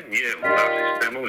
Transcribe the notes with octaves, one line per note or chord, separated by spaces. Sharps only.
D#3 G3 F4 D#5 B6